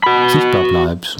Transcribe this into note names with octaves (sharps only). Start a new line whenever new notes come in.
F#4 B5